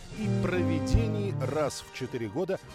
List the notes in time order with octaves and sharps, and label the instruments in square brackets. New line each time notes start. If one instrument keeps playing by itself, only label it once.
[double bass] A#2 G3
G2 C4
[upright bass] A2 [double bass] D#3
[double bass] D3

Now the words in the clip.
и проведении раз в четыре года